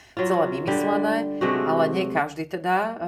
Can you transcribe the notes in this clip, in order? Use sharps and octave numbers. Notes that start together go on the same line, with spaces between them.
F#3 F4
D3 G3
C3 G#3 A3 F#4